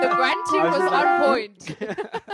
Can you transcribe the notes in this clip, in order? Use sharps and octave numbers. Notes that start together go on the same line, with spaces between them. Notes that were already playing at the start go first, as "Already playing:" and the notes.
Already playing: F4 G5
D6
B5
D#4 D6
F4 B5
F#4
D6
G4
F4
G5